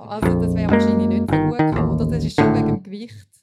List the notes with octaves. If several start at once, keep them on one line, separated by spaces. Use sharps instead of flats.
A#1 F2
F#2 G#3 A#3
G1 D#3
D#3
A1 D#2
G#1 A2 D3